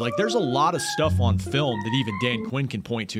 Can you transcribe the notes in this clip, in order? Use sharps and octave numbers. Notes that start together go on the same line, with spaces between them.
D5
F4
G#5
F#2
F4
A#5
C6
A3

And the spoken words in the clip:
Like there's a lot of stuff on film that even Dan Quinn can point to